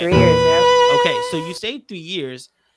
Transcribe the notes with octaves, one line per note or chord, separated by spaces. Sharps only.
E2 A#2 B4 B5